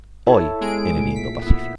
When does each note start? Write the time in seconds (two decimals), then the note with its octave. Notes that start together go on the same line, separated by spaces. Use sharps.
0.26 E4 A4 C#5
0.61 G#3 B3 G#4 D7
0.95 A#2 A3
1.15 B6
1.42 B3 E4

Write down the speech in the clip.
hoy en el Indo-Pacífico.